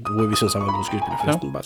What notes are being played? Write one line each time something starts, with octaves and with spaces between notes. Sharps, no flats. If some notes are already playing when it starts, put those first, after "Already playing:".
D#6
D#6
D#6
D#6
C#6
B5
A#5
G5
G#5
A#5
G#5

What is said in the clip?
hvor vi syns han var god skuespiller, forresten.